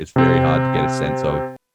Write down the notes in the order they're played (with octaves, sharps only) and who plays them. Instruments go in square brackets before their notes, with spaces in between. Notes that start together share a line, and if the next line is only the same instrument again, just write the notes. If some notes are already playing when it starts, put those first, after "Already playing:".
[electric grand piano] C3 C4